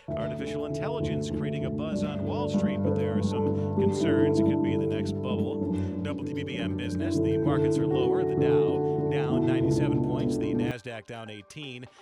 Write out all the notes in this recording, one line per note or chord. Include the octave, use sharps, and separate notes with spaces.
D2 E5
D3
D3
D2
D2
D2
G2 D5
D3
D5
G2
D3 B4
G2
A4
D3
G2 G4
E4
D3
E4
G2 E4
D4
D3
G2
G2
F#2 D4
F#2
C#4
D3
F#2 D4
F#2
E4
D3
D3 E4
D3
F#4
D3
D3
D3
D3
B2 E4
C#2
D4
B2
B2
B2